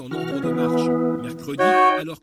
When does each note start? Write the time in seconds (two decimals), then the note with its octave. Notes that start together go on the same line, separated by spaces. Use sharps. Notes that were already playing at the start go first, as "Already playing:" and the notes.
0.11 E3 F#4 F6
0.32 C#4
0.44 E3 B3
1.59 D#4 F#4 C#5 G5